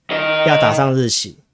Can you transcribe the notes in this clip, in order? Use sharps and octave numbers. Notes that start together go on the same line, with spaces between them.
D#3 D#5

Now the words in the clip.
要打上日期